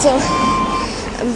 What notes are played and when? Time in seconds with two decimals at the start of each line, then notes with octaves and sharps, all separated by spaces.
0.23 C6 D6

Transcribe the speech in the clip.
so am